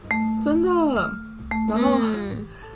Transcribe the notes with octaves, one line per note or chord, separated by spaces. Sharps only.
A3
F6
A3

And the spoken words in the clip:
真的。然后、嗯、